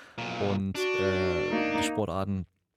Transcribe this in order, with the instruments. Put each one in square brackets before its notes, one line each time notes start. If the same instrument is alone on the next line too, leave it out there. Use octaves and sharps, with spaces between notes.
[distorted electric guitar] B1 A#2
[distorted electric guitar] D4 [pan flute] F#4
[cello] A#3 D#4